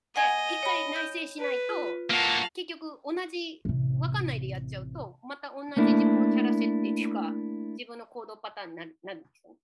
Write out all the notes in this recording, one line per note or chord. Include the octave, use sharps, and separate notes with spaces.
D#5 F#5 G#5 G#6
C#5 B5
G6
B4
F4
A#3 F#4 F5 A5
A1 C3
A3 A#3 D4 E4